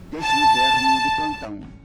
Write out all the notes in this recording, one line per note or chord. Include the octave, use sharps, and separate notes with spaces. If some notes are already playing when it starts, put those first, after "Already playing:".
A5